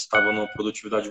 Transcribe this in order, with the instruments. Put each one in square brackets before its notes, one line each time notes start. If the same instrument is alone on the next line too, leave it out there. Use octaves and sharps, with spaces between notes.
[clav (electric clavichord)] F#5